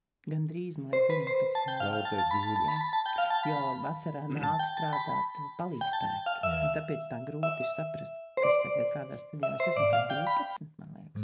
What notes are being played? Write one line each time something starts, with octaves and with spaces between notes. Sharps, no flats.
C5
B4
C5
A5
G5
F5
F5
A5
A5
B5
A5
A5
B5
A5
B5
A5
G5
F5
A5
B5
A5
G5
A5
B5
G5
A5
F5
E5
E5
C5
D5
E5
C5
D5
F5
G5
B5